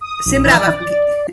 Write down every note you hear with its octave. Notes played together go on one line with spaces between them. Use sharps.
D#6
A#1
A6
D5